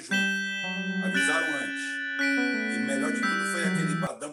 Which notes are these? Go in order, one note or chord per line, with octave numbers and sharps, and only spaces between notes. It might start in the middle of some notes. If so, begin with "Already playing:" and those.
G3 G6 B6 E7 G7
F#3
G3
G3
G3
C#4 F#6 A6 D7 F#7
C#4 F#6 B6 D7
B3
A3
G3 E6 G6 B6
F#3
E3